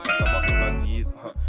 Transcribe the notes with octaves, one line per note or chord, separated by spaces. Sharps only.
D#5 F5
E5 F#5
F#3 A3 C4 E5 F#5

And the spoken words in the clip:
sa kama kuna giza